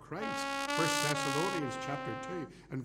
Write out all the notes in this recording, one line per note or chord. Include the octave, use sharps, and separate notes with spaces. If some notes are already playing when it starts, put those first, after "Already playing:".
C#4
D4
C#4
C4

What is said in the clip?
Christ. 1 Thessalonians chapter 2 and